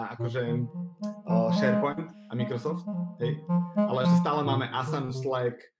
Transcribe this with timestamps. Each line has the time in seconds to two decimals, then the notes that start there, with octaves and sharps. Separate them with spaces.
0.19 A#2
0.47 D#3
0.74 F3
1.02 G#3
1.29 F3
1.48 F3
1.56 G#3
2.39 G#3
2.66 F3
2.86 G#3
2.94 F3
3.21 D#3
3.49 F3
3.77 G#3
4.04 F3
4.45 A#2
4.86 D#3
5.14 C3